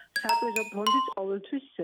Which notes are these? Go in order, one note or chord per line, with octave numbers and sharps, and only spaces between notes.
G#6
A#5
D#7
C6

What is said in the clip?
საპრიზო ფონდიც ყოველთვის